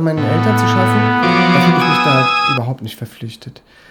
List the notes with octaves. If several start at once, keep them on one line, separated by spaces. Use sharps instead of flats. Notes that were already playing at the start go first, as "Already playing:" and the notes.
A2 B3
F3 F#3 D6
G#5 D#6 E6